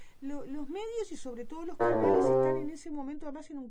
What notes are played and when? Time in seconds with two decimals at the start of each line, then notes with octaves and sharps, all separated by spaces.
1.79 A#2
1.90 A2
2.01 G2
2.12 F#2
2.23 C3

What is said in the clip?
lo, los medios y sobre todo los canales están en ese momento además en un